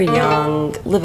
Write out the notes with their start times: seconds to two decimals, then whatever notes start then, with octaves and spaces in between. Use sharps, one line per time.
0.07 A#3
0.15 B3
0.23 G#3
0.31 A4